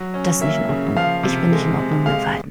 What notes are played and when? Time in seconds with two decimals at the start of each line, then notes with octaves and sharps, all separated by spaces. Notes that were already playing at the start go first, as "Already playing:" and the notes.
Already playing: F#3
0.14 C#4
0.41 A#3 E5
0.69 C#3
0.96 F3 F5
1.23 C3
1.52 G#3
1.79 C3
2.06 G#3 F5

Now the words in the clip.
das ist nicht in Ordnung. Ich bin nicht in Ordnung, mein Verhalten